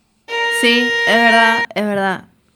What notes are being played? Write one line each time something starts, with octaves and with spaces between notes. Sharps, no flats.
A#4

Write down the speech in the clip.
Sí, es verdad, es verdad.